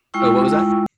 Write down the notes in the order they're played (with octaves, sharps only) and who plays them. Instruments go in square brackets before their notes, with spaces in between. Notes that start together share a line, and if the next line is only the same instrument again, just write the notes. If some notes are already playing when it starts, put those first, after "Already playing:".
[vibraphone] G#3 E4 F4 G5 C#6 E6